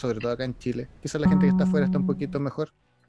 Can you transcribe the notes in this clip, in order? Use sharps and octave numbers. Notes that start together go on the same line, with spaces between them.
F#3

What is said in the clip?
sobre todo acá en Chile, quizás la gente que está afuera está un poquito mejor,